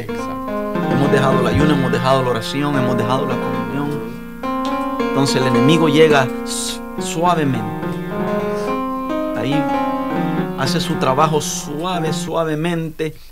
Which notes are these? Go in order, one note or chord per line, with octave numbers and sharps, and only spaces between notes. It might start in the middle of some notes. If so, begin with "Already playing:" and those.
A#3
C4
G#3
F3
D#3
F3
G#3
F3
F3
G#3
C4
A#3
C4
A#3
C4
C#4
C4
A#3
A#3
C4
A#3
F#3
F3
D#3
F3
G#3
F#3
G#3
G#3
C4
D#4
C#4
C#4
C4
D#3
F3
F#3
F3
F#3
F3
D#3
F3